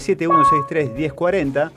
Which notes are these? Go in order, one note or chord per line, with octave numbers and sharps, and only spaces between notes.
C#5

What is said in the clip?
7163 1040.